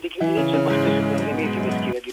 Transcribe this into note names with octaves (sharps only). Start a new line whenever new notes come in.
E3 E4
C#3 C#4
C#3 C#4
G#2 G#3
G#2 G#3
G#2 G#3
B2 B3
G#2 G#3
F#2 F#3
B2 B3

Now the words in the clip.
decreti legge a volte ci vogliono sei mesi per scriverli